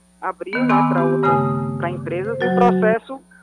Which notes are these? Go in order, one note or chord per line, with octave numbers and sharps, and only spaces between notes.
D#3 B3
D#3 C4 G#5 B5 D6 E6
G4
G2 C#3 A3 G#5 D#6
C5
F#3 F#4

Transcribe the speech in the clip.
abriu né, para outras para empresas e o processo